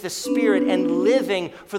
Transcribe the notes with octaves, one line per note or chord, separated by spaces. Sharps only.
B3 C#4 D4 B4